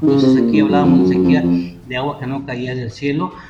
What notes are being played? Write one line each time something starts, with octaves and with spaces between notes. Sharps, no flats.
D#3
C#3
C3
A#2
G#2
F#2
F2
F#2
F#2
F2
F2